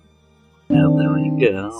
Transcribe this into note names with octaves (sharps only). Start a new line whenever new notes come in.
D#3 C4 D4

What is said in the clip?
É o The Ringão,